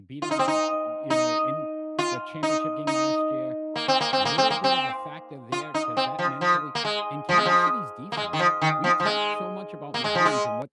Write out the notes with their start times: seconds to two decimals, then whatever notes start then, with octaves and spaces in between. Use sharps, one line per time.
0.22 F4
0.31 D#4
0.39 C4
0.48 D#4
1.10 D#4
1.99 F4
2.43 D#4
2.87 D#4
3.76 A#3
3.88 C4
4.01 A#3
4.13 C4
4.25 A#3
4.38 C4
4.50 A#3
4.64 C4
5.52 F4
5.74 D#4
5.97 C4
6.19 F3
6.41 F3
6.75 A#3
6.85 G#3
7.29 F3
7.38 G#3
7.45 F3
8.12 A#3
8.17 G#3
8.33 D#3
8.39 F3
8.62 D#3
8.84 F3
9.00 F3
9.05 G#3
9.94 A#3
10.04 G#3
10.15 F3
10.25 G#3